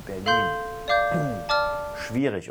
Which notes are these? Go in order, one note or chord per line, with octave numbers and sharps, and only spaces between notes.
A4 F5 C6 G6
D5 F5 D6 G6
D5 A5 D6 F6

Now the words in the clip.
Berlin, schwierig.